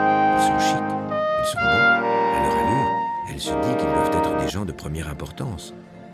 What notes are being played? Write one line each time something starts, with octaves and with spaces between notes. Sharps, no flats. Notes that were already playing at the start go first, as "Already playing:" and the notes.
Already playing: G#2 D#3 G#3 C4 D#4 G5
D#5
A#2 G3 A#3 C#4 F5
A#5
C#3 G3 A#3 D#4
A#5